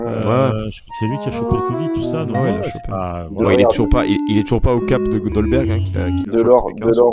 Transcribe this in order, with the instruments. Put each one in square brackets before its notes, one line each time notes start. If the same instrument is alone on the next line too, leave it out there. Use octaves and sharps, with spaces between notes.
[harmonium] A#5
G#3
A#3
F#4
E4
B2
[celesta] F5
[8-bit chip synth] D4
G#3 F#4
D2 E4
F#2
F2 C#4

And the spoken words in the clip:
Euh, je crois que c'est lui qui a chopé le Covid, tout ça. Donc, ouais, il, a chopé. Pas... il est toujours pas, il, il, est toujours pas au cap de Godolberg, hein, qu'il a, qu'il a l'or,